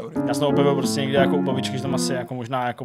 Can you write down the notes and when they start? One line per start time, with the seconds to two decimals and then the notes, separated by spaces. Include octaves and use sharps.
0.16 C#3 D4
0.49 F3 A3 C#4
0.83 A2
1.17 F#3 C#4 F4
1.51 G#2
1.85 F3 B3